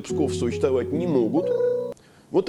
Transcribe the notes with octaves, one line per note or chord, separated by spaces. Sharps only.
F#2 E3 G#3 B3 F#4
G#4
B2 F#3 B3
C#5
B4
A#4
B4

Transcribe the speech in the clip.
Псков существовать не могут. Вот